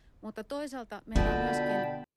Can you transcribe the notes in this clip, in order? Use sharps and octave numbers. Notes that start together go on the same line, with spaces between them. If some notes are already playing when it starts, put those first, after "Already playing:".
B2 D3 F4 G5 A5 B5